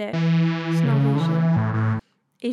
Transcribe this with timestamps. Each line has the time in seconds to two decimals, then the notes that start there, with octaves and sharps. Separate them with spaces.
0.13 E3
0.85 C#3
1.15 D3
1.20 E3
1.56 A2
1.74 A2